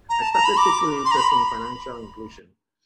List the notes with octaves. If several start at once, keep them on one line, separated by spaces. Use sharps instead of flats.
A#5
A5
A#5
B5
D6
C6
A#5
B5